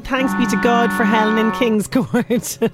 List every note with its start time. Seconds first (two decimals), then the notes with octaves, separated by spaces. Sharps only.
0.18 F#3 G3 D4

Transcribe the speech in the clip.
Thanks be to God for Helen in King's Court.